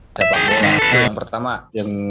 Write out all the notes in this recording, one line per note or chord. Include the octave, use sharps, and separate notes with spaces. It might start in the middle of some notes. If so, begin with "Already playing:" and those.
E5
G#4 G5
G#3 A4
G#2 D#3
A4 B4
B2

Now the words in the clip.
sepak bola. Itu yang pertama yang